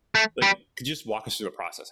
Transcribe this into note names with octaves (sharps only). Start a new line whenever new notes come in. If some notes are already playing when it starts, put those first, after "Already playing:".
A3
G3